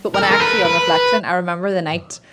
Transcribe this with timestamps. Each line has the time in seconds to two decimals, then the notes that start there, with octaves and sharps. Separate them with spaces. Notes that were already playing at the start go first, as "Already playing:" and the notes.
0.14 A#4
0.23 A4
0.31 A#4
0.40 B4
0.65 B4